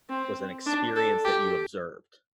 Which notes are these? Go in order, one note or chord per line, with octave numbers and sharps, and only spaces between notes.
C4
D4
A4
G4